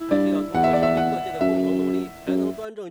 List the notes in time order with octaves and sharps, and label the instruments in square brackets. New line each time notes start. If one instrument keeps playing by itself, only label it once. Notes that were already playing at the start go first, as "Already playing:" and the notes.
Already playing: [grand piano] E4
[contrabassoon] G2 [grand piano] D5
[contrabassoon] E2 [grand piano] F#5
[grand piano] E5
D5
E5
F#5
[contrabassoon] F#2 [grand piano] E5
[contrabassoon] F#2